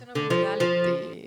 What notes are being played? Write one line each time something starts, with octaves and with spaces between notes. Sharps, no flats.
D3
F3
F3